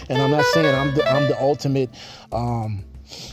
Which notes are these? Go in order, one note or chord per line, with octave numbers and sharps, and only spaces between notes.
A4
B4
D5
C#5
D5
E5
D5